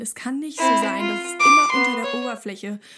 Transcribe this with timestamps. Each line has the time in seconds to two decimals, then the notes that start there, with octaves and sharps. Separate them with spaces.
0.58 C4 E4
0.98 F4
1.40 D6
1.71 B3 C6
2.03 C#5